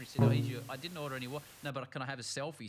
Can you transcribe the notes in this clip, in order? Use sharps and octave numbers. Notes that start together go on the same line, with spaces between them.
A#2 C#3